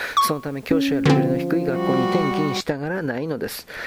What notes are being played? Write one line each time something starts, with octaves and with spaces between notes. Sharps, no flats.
C#6
C#4
D3 F3 C4
G3 F#4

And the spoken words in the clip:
そのため教師はレベルの低い学校に転勤したがらないのです。